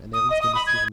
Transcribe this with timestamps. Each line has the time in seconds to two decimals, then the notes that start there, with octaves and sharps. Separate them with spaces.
0.13 D#6
0.30 D#5
0.41 D#6
0.54 B5
0.66 G#6